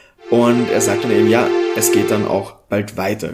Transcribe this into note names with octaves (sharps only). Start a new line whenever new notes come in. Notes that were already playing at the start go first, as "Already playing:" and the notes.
F4 G4 A4